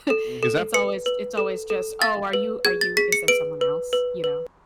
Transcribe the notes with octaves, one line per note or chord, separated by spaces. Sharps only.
A4
A4
B4 C#7
B4
A4
A4
F5 A6
B4
G#4 G#6
A6
G#4 B6
C#7
B4 D7
B4
B4
B4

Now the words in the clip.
Is that it's always it's always just, oh, are you are you is there someone else? You know.